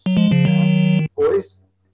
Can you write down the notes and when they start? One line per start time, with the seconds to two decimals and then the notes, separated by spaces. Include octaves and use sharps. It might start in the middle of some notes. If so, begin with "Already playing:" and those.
0.06 F#3
0.17 F3 G#3
0.31 C#3 F3
0.45 D#3 F#3